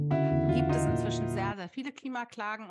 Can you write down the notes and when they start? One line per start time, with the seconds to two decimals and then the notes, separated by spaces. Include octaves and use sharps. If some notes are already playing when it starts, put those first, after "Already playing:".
Already playing: D3
0.11 C#3 E4 F#4
0.30 E2
0.49 E2 F4
0.59 F#4
0.68 E3 D#4 F4
0.87 A#2